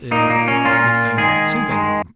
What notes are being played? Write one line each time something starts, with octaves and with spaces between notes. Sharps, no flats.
A#2 A#3 D#4
A#3
C#4
A#2 A#3 F4
D#3 G#3 G#4
D#3 G#3